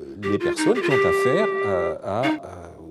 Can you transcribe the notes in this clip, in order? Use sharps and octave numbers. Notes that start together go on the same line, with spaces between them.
G4
F4
D#4
G4
F4
G4
D#4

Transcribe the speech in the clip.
les personnes qui ont affaire à